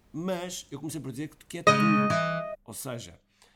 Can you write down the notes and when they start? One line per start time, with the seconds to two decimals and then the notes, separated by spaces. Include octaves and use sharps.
1.67 C#3 G#3 D#5
2.10 E3